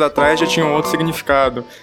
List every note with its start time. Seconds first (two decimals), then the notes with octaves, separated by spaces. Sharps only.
0.17 B3 A5 B5
0.40 F#3 A#5 C6
0.62 B3 C6 D6
0.74 C#6
0.84 F#3 C6 D6